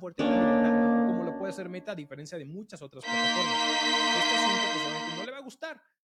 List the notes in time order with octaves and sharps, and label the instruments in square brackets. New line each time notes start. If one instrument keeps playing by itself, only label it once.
[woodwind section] D2 D#3 A#3 [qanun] C#4 D4
[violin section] A#3 D#4 C6 G6 B6